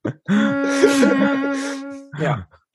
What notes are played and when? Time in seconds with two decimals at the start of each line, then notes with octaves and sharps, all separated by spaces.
0.35 C#4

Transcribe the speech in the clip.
ja.